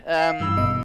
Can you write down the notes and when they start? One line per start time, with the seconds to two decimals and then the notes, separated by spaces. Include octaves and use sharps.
0.16 F5
0.40 G2 E3 B5 E6
0.56 G#1 B2 D#5